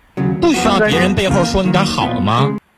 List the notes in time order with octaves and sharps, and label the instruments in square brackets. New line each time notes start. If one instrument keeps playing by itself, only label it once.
[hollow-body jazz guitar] D#2 C#3 F#3
F2 F3 B3 F#4
F#2 F3 G#3 B3 F#4
C#3 F3 A#3 F4 A#4
D#3 F#3 A#3
A#2 F3 B3 F4 B4
C#3 G#3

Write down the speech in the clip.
不需要别人背后说你点好吗？